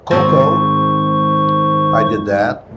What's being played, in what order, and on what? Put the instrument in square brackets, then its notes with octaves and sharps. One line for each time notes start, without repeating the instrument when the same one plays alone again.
[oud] G#2 C4 [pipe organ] D#3 C5 C#6